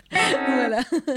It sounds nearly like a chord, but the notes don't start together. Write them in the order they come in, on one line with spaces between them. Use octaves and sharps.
F#4 A4 D#4 C4 C#4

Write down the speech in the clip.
voilà.